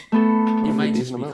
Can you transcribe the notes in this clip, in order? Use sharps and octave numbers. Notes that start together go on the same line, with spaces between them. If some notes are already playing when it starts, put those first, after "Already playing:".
A3 B3 A4